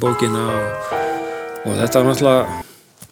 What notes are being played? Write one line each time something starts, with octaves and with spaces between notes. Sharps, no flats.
G#4 B5 C6 E6
C5 D#5 C6 D6
E4 A#4 F#5 G5
C2 E4
F2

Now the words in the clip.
bókina og, og þetta var náttúrulega